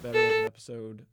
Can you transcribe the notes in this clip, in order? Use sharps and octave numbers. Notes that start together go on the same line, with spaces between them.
A4